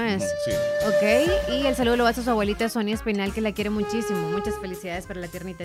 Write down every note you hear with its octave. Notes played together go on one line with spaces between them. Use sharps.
D5
G#4